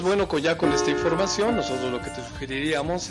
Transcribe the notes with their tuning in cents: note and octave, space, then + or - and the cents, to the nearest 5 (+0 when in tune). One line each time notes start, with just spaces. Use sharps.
D4 +15 F4 +40 G#4 +20
D4 +0 F5 -10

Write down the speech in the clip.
bueno, ya con esta información, nosotros lo que te sugeriríamos